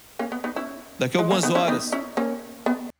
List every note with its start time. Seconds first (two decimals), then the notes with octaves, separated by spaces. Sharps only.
0.19 A#3 C#4
0.32 B3
0.44 B3 D#4
0.56 C#4 E4
1.19 G#3
1.31 A#3 C#4
1.43 B3 D#4
1.55 C#4 E4
1.68 B3 D#4
1.92 C#4 E4
2.17 A#3 C#4
2.66 B3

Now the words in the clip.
Daqui a algumas horas,